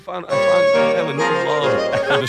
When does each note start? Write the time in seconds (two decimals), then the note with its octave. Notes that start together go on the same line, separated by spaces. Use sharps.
0.29 A#2 G3 C4 C#5
0.73 D#3 G3 A#3
1.17 F3 C4 F4 G#4 A#4
1.33 C5
1.48 A#4
1.62 A#2 G3 C#4 F4 G#4 C5
1.77 D#5
1.91 C#5
2.06 G#4 C#5